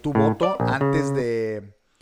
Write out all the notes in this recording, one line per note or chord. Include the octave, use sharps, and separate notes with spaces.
A2
D5
A#1
C#3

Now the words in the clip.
tu voto antes de,